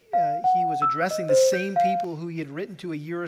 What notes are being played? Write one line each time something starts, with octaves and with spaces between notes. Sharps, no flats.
F5
F#5
E6
D#5
C5
G6
F5